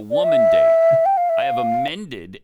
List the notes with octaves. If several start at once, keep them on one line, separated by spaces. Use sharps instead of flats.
D5
E5
G5
F5
E5
F5